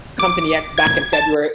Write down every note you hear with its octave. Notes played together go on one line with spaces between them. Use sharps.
D6
G#6
A5